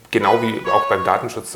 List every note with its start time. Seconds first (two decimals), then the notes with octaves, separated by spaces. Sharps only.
0.22 B4
0.65 C#5